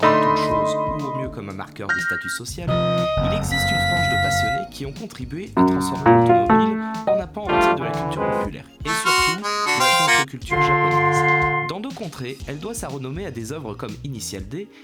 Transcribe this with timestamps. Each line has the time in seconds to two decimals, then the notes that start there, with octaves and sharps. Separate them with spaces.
0.03 D3 A3 D#4 D#5 B5 C6
1.89 F6 G6 A#6
2.67 C3 F3 D#5
3.17 F#1 F2
3.51 F5 B6
5.57 F#2
6.06 A#2
6.29 F4
6.50 A3
7.07 D#5
7.48 F3 G3 A3 D4 F4
7.80 D3 E3
8.16 C#2 F#2 G#3 C4 B4 C5
8.87 A3
9.06 F#4 C6 F6
9.44 G#3
9.66 D3 F#4
9.80 C5 F5 G5
10.07 A#3 F4 F#5
10.51 D3 F4 C6